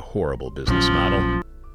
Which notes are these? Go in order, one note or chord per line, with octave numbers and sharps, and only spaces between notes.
A#1 F3 F#3 C#4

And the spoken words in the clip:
horrible business model.